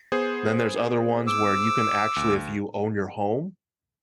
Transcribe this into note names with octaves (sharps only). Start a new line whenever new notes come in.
B3 G#4 C5
D6 E6
D2